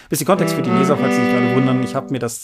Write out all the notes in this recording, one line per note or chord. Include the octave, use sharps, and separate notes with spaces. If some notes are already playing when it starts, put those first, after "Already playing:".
E3 G3
F#3 A3
G3 B3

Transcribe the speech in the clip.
Bisschen Kontext für die Leser, falls sie sich gerade wundern, ich habe mir das